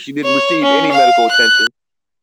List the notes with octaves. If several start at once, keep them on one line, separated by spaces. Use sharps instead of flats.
C#5
C#4
F5
F#6